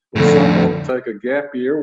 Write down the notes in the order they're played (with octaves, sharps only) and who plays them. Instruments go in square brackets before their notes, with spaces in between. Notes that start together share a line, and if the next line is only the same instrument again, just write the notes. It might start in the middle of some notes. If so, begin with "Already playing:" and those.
[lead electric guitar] F2 A2 [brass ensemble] D3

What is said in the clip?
Will mm-hmm. some want to take a gap year?